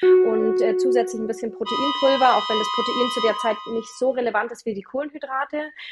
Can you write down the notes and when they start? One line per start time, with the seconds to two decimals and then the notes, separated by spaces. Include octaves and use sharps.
0.03 F#4
1.65 B5 C6 D#6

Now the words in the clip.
und äh, zusätzlich ein bisschen Proteinpulver, auch wenn das Protein zu der Zeit nicht so relevant ist wie die Kohlenhydrate.